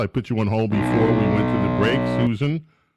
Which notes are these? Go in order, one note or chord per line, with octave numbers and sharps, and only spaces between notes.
B1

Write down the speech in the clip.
I put you on hold before we went to the break. Susan,